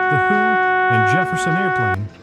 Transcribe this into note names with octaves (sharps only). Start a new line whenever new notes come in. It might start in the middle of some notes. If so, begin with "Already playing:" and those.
Already playing: F#4
F#4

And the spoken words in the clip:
The Who, and Jefferson Airplane,